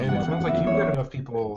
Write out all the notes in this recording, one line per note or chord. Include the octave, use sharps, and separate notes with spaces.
E2 F#5
C#4 F#5
E2 E5
E2 C#5